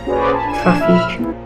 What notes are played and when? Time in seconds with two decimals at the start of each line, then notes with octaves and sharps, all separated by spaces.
0.06 C#4 F#4 G#4 B4 C5 D5
0.32 G#5 A5 B5
0.45 D4 G#5 E7
0.81 E5 B5 E6 F6
1.19 B3 E4